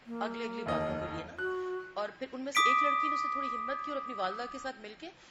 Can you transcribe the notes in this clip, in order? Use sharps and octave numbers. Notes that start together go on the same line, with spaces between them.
A#3
F1 D#2 D#5
F#4 F#6
D6 D#6 B6 D7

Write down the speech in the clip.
اگلی اگلی باتوں کے لیے نا۔ اور پھر ان میں سے ایک لڑکی نے اسے تھوڑی ہمت کی اور اپنی والدہ کے ساتھ مل کے